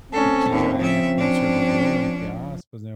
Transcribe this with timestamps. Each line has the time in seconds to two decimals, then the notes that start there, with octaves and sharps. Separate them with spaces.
0.12 D2 C4 C#4 A4
0.50 D#2 A#2 C#4
0.79 C#3 F3 E5
1.18 C#4 D4